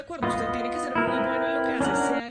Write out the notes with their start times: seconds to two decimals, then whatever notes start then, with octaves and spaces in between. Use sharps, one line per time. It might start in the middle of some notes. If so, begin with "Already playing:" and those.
0.23 B3 F4 D#5
0.95 E4 A#4
1.07 C4 E4 A#4 B4
1.81 C#4 D4 A#4 F#5